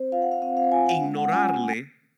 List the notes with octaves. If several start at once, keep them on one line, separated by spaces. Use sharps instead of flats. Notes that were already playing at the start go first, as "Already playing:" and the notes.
Already playing: C4 C5
F4 F5
F#5
F5
C4 F5
F5
F4 G#5
F#5
G#3
F#5
C#4 F4 G#5
G#5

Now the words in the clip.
Ignorarle